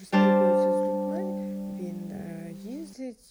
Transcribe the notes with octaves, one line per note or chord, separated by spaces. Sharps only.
G3 D4 C5 A5 F6